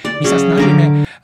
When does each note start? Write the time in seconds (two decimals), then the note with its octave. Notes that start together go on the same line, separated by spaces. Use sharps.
0.05 D5
0.24 C#3 F#3
0.57 D3 A#4 D6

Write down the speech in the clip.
My sa snažíme e,